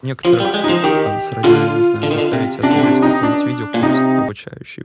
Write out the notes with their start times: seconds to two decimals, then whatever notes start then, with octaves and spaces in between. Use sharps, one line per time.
0.25 F3 F4
0.40 G3
0.44 G4
0.54 G#3
0.64 D#4
0.69 F3
0.84 D#3 G4
1.44 D3 F4
2.03 D3
2.11 D#3
2.18 D3
2.33 C3
2.63 C3 D4
2.71 D3
2.78 C3 D4
3.02 D#4
3.23 D4
3.74 A#2
3.82 C3 D#4